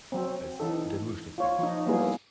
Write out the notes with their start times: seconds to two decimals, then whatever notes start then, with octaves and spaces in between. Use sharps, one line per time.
0.12 F#3 C4
0.60 E3 D#4 A4
1.38 F4 C#5
1.59 F3 D#4
1.86 F#3 G3 A#3 B3 E4 G#4